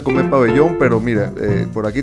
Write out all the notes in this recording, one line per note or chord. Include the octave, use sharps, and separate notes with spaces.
G4
F3 A3 F4 A4
C2 F4 A4
A#2 F3
C2
A#2 F3